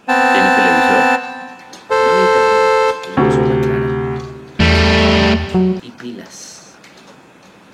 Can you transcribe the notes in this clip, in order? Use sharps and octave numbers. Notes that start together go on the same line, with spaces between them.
B3 C4 A5
A4 C5
D2 C3
E2 G3 A3
F#3